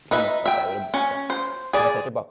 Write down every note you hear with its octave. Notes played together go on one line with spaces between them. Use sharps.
D#4 B4 E5
E5 G5
C#4
C5
G#4 D5